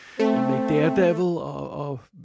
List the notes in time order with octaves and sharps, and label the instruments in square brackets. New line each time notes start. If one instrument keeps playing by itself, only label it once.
[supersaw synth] A3 [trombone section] C4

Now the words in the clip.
øh, med Daredevil og, og